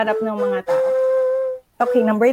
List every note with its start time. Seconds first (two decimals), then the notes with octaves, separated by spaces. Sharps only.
0.07 A4
0.37 B4
0.67 C5
1.80 C5
1.84 B4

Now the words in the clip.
harap ng mga tao. Okay, number